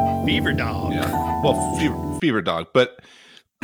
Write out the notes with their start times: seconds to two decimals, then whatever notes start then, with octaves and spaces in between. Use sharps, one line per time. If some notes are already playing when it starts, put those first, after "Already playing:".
Already playing: F#1 E5 G5
0.23 E2 D3
0.53 F#1
0.83 E2 D3
1.13 E2 F#5 A5
1.20 B5
1.28 F#5 A5
1.43 D3 F#3 E5 G5
1.58 F#5 A5
1.73 E2
2.02 D3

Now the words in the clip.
Fever Dog. Yeah. Well, Fever, Fever Dog, but